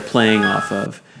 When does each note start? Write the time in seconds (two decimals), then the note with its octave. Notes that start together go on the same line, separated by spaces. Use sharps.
0.20 G#5
0.28 F#6
0.35 D#6
0.43 G#6
0.50 E6